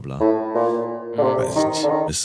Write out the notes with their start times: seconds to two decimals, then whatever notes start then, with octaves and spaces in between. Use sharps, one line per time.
0.20 A2
0.55 A#2
1.18 D3
1.23 C3
1.56 D#3
1.83 D3
1.90 D#3